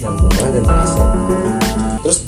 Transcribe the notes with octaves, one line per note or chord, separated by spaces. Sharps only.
E3 D6
F#2
A3
F#2
E3 E6
F#2
A3
F#2
F#3
A2
A3
A2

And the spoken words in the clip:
dalam ruangan dan ber AC terus